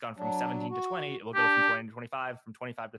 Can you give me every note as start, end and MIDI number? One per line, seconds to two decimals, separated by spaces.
0.17 0.66 54
0.17 0.66 62
0.69 1.16 66
1.35 1.66 62
1.35 1.74 67